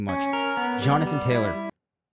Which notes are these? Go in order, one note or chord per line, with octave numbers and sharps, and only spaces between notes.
C#4
A#4
B3
G3
G3
E4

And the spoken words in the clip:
much. Jonathan Taylor.